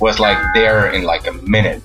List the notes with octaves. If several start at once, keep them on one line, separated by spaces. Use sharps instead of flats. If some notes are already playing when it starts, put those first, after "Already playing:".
G#5 D#6 F#6 G6 A6 C7